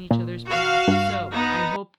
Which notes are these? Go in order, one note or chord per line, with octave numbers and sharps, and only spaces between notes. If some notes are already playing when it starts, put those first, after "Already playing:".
A#2
F#4 F5
G2
B3 D#4